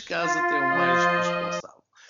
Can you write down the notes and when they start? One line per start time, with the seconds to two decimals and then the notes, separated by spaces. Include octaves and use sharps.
0.21 F4
0.73 F3 D#5